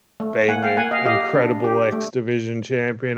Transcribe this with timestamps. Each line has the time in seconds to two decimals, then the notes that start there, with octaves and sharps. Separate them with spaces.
0.20 A3
0.48 A#3 F#5 G#5
0.62 F5 G5
0.77 A#3 F#5 G#5
0.91 D#5 F5
1.06 G4 D#5 F5
1.35 D4
1.64 G4
1.92 A3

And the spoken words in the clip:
being an incredible X Division champion.